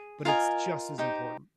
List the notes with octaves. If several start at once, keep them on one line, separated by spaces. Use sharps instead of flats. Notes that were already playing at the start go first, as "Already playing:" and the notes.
Already playing: G#4
F4 A#4 D#5 G#5
D#4 G4 C5